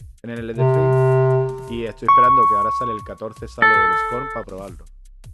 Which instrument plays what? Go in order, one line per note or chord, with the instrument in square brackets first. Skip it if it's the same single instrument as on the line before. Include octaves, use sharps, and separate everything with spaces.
[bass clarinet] C3
[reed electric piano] C#6
[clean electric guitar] A4